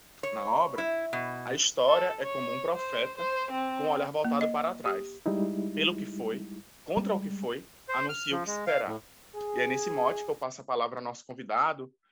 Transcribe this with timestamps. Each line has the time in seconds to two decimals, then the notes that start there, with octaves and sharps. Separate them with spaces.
0.23 C#5
0.78 E4
1.13 B2
1.88 A4
2.23 C#5
2.75 C5
3.18 C5
3.52 C4
4.25 A#3
4.41 D#5
4.86 G4
5.26 G3 G#3 D#4 E4
6.97 G3 G#3
7.89 C5
8.09 F6
8.31 F3
8.47 G#3
8.67 F5
8.87 A2
9.34 G#4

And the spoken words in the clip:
na obra, a história é como um profeta com o olhar voltado para trás. Pelo que foi, contra o que foi, anuncia o que será. E é nesse mote que eu passo a palavra ao nosso convidado,